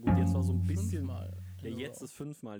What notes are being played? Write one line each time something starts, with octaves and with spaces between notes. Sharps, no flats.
F#2 F3 C#4